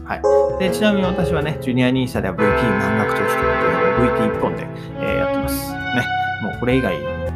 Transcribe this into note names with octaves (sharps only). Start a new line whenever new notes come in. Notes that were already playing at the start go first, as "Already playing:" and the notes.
G#4 C5 C#5
C3 A3 A4 B4
C#4
F#5
C5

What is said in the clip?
はい。で、ちなみに私はね、ジュニア NISA では VT 満額投資ということで、もう VT1 本で、えー、やってます。ね。もうこれ以外